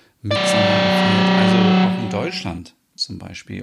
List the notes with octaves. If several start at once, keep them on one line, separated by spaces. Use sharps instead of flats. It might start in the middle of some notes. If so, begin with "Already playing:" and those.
F#3 D5